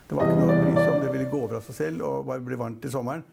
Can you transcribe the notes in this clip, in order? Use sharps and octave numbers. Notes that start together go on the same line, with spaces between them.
E2 C3 E3 G3 D#5
D5
D5